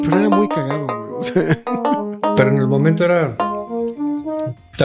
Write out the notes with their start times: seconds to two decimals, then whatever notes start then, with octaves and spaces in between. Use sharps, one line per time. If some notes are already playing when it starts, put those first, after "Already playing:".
Already playing: D4
0.12 F#3
0.32 F4
0.51 D#4
0.70 G#3
0.89 G#3
1.09 B3
1.37 A#3
1.67 A#3 B3
1.85 D4
1.95 G#3
2.23 G#3 D#4
3.39 G#3 F4
3.68 A#3
3.97 D4
4.25 D#4